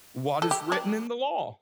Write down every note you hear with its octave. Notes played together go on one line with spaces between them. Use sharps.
A4
G4
D4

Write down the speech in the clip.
what is written in the law?